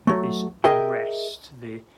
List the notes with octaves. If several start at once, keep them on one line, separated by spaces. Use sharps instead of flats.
F#3 A3
G#4 A#4 D#5 E5 G5